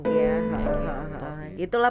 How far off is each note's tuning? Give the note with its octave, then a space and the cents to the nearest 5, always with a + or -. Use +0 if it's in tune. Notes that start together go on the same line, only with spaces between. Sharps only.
A3 +0 B4 +0
G#4 -45 D5 +0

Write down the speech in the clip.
aku. ya Ha, ha, ha. itulah